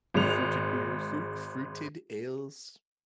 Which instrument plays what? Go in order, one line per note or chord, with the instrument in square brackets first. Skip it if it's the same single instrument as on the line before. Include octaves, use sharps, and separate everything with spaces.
[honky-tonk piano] G#1 G#3 F7